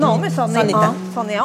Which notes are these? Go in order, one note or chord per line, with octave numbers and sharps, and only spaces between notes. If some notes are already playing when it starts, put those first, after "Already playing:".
Already playing: E3
D3
E3
F#3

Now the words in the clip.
Non, mais c'en est, est un. C'en est un.